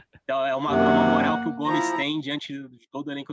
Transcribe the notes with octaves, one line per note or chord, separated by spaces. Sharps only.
F#2 C3 A#3 F#5
F3 E4 A#5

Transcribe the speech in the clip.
Então é uma, é uma moral que o Gomes tem diante de todo o elenco